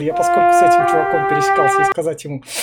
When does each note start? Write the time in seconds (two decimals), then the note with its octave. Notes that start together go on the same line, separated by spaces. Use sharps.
0.11 F4
0.80 G4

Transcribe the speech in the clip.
Я, поскольку с этим чуваком пересекался, и сказать ему,